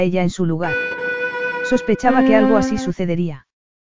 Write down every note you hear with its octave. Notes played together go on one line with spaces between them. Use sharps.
B4
B4
C4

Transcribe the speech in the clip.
ella en su lugar. Sospechaba que algo así sucedería.